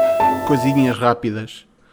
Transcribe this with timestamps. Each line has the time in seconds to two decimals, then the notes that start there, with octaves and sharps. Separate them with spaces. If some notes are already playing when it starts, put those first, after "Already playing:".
Already playing: E5
0.20 A5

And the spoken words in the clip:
coisinhas rápidas